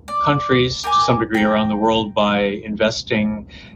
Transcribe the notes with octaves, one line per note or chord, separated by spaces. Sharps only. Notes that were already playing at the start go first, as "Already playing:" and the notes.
D5
G4 A#4 G#5 D6
G5 A#5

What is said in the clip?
countries to some degree around the world by investing